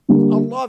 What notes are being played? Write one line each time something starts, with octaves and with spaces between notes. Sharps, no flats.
D3 G3 A#3